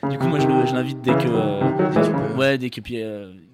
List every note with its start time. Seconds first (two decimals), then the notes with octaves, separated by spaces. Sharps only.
0.03 C#3
0.20 C3
0.39 C3 D#3
1.08 C#3 E3
1.35 D#3 F#3
1.61 C3 D#3
1.79 D#3 F#3
1.96 E3 G#3
2.14 C#3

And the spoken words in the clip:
du coup moi je le- je l'invite dès que, euh, Dès que ah, tu peux. ouais dès que puis, euh,